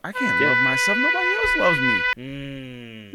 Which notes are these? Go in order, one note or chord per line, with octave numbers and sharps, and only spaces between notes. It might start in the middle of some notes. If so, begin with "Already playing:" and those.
B4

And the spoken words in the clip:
I can't Yeah. love myself. Nobody else loves me. Mm.